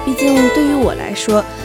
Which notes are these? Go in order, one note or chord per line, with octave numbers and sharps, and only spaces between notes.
C5
G5
B4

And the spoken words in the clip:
毕竟对于我来说，